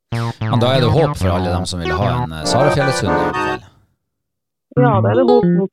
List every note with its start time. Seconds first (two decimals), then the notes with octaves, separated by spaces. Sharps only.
0.12 A#2
0.41 A2
0.74 D#3
0.97 D3
1.21 F#2
1.85 F#4
2.01 B2
2.43 F2 C3 F3 G3 A#3 D4
2.58 F3 F#3 D#4 G5
2.79 F3 B4 D5 G5
3.05 F2 F3 G#3 B3 D4 D#4
3.33 G#2 F#4 A5 A#5 D#6 G6
4.77 C#3
4.94 A2
5.14 F4
5.28 G#4
5.43 F3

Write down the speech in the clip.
Men da er det håp for alle dem som vil ha en eh, Sarafjellets hund, i alle fall. ja, da er det håp nå